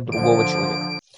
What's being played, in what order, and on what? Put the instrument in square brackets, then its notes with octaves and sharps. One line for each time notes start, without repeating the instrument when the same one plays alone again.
[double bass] D3 F3 [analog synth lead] D7